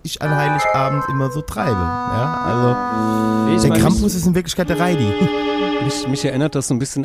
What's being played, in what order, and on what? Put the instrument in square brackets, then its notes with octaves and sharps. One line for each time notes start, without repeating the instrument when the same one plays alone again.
[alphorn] F#4 [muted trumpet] G#4 [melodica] B4 D5 G5
[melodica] A4 [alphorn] C5 [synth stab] D#5 C7
[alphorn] B4 [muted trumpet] C5
[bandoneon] B3
[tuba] A2
[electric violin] D4 G#4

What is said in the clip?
ich an Heiligabend immer so treibe. Ja, also Nee, ich der meine, Krampus ist in Wirklichkeit der Reidi. Mich, mich erinnert das so ein bisschen